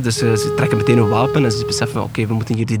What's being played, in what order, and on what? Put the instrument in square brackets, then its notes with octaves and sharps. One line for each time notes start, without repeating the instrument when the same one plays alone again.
[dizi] G#4